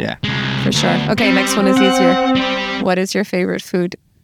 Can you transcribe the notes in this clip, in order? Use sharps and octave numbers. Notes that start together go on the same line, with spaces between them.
C2 G#3
D2 B3
G3 C4
F#5
G3 G4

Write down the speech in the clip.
Yeah, for sure. Okay, next one is easier. What is your favorite food?